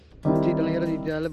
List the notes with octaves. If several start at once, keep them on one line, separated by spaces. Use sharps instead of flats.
D#3 G3 C4 E4